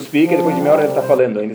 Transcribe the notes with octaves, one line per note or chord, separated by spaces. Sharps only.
F3
D4
G3
C3
C5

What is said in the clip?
speaker, depois de meia hora ele está falando ainda.